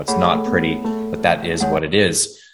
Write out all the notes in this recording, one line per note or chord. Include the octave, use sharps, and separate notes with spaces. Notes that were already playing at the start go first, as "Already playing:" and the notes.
A3 G#4 C#5 F#5 B5
A3
B3
A3
G#3 C#5 F#5